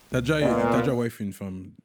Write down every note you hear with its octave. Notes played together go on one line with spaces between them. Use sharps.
C#2
A#2 B3 D5 D#5